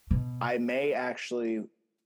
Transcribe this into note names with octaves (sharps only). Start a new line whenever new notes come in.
B2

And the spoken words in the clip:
I may actually